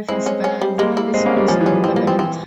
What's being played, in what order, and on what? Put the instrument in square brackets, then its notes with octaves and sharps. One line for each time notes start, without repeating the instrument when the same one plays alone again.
[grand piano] G#3 C4 [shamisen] E4
[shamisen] C#4
C#4
G3
[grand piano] G3 A#3 [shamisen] G#3
[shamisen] E4
[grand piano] G#3 C4
A#3 C#4
G3 A#3
[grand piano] F3 G#3 [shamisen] C#4
[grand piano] E3 G3
[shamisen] C#4
[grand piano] F3
[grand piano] E3 [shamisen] C4
[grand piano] F3 [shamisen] A#3
[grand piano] F3 [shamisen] C4
[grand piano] E3 [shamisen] C4